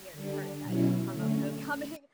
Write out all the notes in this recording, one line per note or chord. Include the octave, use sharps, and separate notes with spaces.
D3 G3 D4
B2 F#3 C#4 E4
D3 A3 C#4